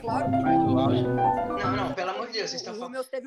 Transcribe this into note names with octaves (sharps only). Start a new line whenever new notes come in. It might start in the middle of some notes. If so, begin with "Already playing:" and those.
C3 A5
F5
C3
F5
E3 G5
C3
B2
B3
G5
B3 A5
F5
B3
D6
C3 E6